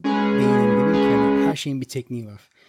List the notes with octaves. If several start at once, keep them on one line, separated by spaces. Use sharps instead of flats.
G#3 C#4 G#4 B4
G#3 C#4 G#4 B4